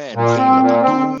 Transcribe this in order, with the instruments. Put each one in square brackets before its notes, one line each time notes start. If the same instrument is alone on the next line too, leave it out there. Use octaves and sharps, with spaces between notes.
[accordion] A#2
C4
A#2
C4